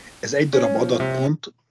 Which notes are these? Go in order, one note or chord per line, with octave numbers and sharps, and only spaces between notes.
C#4
F3
C3